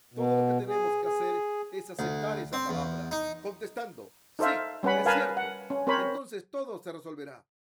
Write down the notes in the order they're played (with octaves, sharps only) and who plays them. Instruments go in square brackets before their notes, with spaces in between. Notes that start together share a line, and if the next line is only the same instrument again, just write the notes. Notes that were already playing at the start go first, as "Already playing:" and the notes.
[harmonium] B2
G#4
G#4
[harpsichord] D2
C4
E2
D#4
[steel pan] D#4 A4 C5 E5 F5
G3 C#4 B4 F#5 B5
A#4 B4 F5 G#5 A5 B5
F#5
C#4
C4 A#4 C5 C#5 B5